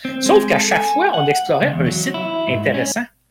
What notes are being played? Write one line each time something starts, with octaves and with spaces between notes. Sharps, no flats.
C4
G#3
A4
G#5
F#5
C#2
E2
F#3
E4
G#2
C#4